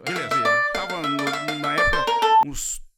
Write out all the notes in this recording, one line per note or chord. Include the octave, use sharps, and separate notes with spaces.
F5
E5
E5
D5
F5
F5
E5
D5
F5
E5
F5
E5
D5
C5
A#4
A4